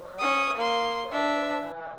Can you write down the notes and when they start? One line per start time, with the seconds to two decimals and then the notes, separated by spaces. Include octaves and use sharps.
0.19 C#4 D#6
0.57 A#3 C6
1.12 D4 E5